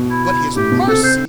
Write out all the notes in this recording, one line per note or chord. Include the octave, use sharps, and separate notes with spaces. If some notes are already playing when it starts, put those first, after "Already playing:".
Already playing: B2
E4
E4
A2 G4
B2
C3 A4
C5